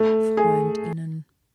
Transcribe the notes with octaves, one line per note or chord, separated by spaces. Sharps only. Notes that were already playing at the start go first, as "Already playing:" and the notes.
Already playing: A3
G#4